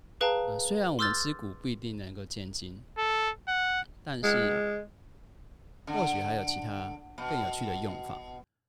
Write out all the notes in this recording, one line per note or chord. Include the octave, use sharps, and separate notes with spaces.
G#4 B4 F5 G5 A5 A#5
C6 D6 E6 F6 G6 A6
A4
F#5
G#3
D3
B2